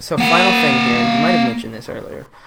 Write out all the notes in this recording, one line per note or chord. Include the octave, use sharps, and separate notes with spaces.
A#3 F#5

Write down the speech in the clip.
So final thing here, you might have mentioned this earlier,